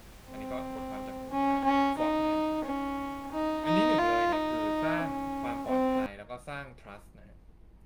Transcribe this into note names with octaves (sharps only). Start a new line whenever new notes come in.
C4
C#4
C#4
D#4
C#4
D#4
D#4
F4
D#4
C#4
C4